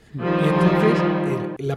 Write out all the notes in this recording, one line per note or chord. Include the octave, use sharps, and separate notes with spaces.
D#3 F3 G3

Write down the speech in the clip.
Y entonces el- la